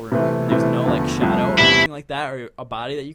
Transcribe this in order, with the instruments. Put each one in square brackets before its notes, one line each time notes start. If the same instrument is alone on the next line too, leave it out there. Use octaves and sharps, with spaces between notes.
[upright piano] C3 E3 A3
C3 E3 A3 E4
E2 D3 F3 A3
C2 C3 F3 A3
[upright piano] E2 C3 G3 [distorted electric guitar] E4